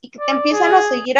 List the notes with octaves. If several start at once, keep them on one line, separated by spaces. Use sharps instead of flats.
D5
G#4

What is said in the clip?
y que te empiezan a seguir